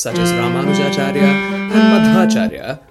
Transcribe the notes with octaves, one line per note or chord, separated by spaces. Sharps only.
F3
G3
G3
A3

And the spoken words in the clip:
such as Ramanujacharya and Madhvacharya,